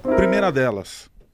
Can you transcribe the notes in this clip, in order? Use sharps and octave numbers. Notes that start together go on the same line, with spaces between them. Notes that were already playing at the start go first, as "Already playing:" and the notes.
C4 E4 A#4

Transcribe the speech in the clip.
A primeira delas: